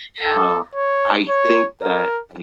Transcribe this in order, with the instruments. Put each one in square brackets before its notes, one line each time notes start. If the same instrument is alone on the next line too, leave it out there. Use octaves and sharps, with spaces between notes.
[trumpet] A4
C#5
C#5
A#4